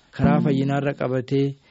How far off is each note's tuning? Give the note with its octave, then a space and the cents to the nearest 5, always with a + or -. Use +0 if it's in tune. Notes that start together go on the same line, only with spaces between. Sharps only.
F3 -10 A#3 -25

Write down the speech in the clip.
karaa fayyinaarra qabatee